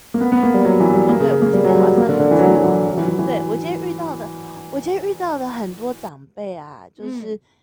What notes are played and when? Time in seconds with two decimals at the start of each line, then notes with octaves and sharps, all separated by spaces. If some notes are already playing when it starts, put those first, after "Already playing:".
0.14 A#3
0.20 B3
0.32 B3
0.43 A#3
0.54 G3
0.65 F#3
0.80 E3
0.94 G3
1.09 A#3
1.20 C#3
1.42 A#3
1.53 G3
1.64 F#3
1.75 G3
1.98 A#3
2.09 D3
2.20 D3
2.31 E3
2.39 F#3
2.48 E3
2.56 F#3
2.64 E3
2.86 F#3
2.97 E3
3.08 E3
3.19 E3